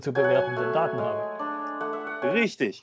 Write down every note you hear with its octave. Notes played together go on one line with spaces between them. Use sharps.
F#3 G#5
F#5
G#5
A3
G#3
D4
A3 F#5
E5
F#5
C#4 G#5
F#5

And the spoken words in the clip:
zu bewertenden Daten habe. Richtig,